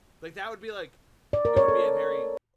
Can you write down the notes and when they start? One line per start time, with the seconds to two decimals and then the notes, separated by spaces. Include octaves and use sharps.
1.33 D5
1.45 A#4
1.57 C#5
1.68 A4